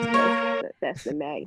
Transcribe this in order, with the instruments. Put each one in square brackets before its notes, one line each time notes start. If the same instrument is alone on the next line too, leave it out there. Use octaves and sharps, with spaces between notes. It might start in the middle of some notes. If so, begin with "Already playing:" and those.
Already playing: [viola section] A#3 A#4
[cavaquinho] C#5